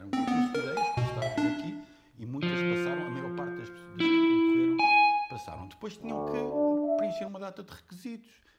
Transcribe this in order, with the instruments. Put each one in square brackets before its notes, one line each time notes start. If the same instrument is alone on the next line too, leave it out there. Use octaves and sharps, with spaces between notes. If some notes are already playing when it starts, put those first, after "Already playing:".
[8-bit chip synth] C4
B3
A#4
G#5
B2
E5
D4
[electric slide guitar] F3
E4
G#5
[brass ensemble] D2
D4
E5